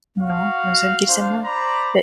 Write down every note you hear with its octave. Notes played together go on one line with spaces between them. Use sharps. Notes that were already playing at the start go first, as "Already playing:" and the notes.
F#4 F5
D4 C5 F5
C5 D5 A#5 B5